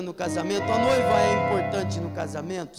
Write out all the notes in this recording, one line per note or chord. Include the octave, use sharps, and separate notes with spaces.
G2 D#4
E2 G2 C3 B4 E5 F5
G2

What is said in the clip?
no casamento? A noiva é importante no casamento?